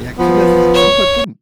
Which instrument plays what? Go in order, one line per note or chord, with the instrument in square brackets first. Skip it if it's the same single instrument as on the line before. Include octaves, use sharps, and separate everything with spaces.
[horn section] F3 B3
[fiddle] C#5